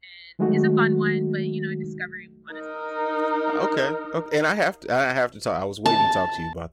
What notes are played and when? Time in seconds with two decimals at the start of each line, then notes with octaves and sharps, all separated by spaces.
0.39 D#3 F#3 G#3 A3 D#4 F#4
2.52 D#4 A#4
5.86 A5